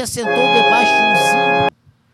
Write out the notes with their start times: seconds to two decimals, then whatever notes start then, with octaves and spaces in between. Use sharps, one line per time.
0.25 C#3 F3 G#5
0.64 C#3
0.69 C3 D#3
1.13 C#3 F3